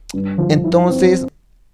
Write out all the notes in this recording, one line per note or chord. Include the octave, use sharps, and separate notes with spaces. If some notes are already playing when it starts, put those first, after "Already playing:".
G2
F3
E4
C4